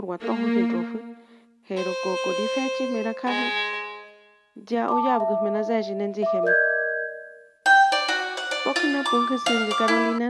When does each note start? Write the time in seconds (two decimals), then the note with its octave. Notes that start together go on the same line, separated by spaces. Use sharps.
0.20 A#3
1.77 C5
3.27 G#3
4.88 A5 D6
5.20 E5
6.22 E5 D6
6.43 A#4 D5 D#5 G6 G#6
7.66 G5
7.92 D5
8.08 F#4
8.37 F#5
8.51 D5
8.76 F4
9.06 D6
9.46 F5
9.71 D6
9.88 E4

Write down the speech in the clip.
rguatójojinrofɨ pero ko kori fechimerakjame ya oyapɨkɨjme naséchi nentsíjeme. Nenzi heme Pokina punke singa Carolina